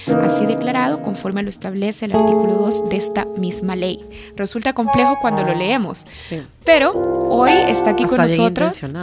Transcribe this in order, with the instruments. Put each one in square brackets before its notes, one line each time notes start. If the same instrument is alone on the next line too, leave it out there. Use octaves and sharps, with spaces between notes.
[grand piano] C#3 E3 A#3 B3 D#4 A#4
[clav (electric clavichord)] A3 [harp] G#4
[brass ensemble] C#5 G#5
D#3
[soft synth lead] B4
[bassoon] C2 [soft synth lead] F4
[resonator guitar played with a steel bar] G4 F#5 A5